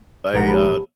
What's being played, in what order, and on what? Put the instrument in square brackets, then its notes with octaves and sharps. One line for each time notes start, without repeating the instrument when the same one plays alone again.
[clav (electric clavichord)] A#1 G#2 A#5 [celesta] A4 F#5
[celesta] G4 A5 B5